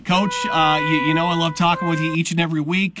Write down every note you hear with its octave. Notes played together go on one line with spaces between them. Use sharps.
B4
C5